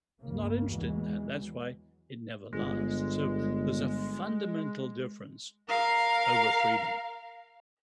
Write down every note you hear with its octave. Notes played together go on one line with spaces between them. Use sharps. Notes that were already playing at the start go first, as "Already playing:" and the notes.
G1 C#2 G2 C#3 A#3
E2 E3 F#3 G#3
G1 G#3
A#4 F5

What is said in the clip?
is not interested in that. That's why it never lasts. So there's a fundamental difference over freedom.